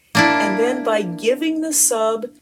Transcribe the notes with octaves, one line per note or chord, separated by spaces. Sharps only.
A#3 D4 E4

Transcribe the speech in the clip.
and then by giving the sub